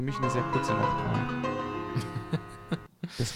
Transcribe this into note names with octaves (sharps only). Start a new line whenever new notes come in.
G#3
C#6
C#3 C5 C6
E3
C#3 B4 B5
G#3 C5 C6
E3 B4 B5
C#2
B3
B3
G#2 C5 C6
G#2
F3
F3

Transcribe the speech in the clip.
mich eine sehr kurze Nacht war. das